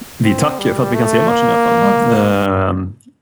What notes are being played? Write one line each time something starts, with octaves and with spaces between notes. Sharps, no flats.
C4
G3
A3
A#3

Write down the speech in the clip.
Vi tackar för att vi kan se matchen i alla fall. Ehm,